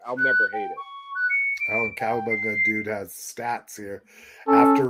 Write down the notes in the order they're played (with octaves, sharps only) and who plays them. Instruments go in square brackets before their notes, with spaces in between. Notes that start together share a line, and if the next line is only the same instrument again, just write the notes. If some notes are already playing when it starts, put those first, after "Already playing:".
[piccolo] F#6
G5
C#6
F#6
C#7
D7
G5
C7
[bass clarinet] C#4 [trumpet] A4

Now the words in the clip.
I'll never hate it. Oh, and Cowabunga dude has stats here. After